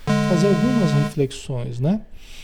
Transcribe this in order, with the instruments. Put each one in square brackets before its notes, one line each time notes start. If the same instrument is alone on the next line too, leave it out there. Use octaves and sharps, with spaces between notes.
[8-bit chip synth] D3 G#3